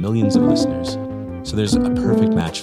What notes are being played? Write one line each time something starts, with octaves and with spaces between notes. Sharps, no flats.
C4
B3
D4
E4
C4
B3
G3
A3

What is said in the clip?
millions of listeners. So there's a perfect match